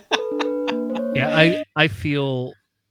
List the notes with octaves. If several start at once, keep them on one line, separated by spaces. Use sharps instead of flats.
A4
B4
D4
B4
D4
A#3
A#3 C5
C#5
D4
D#5
D4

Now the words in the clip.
Yeah, I I feel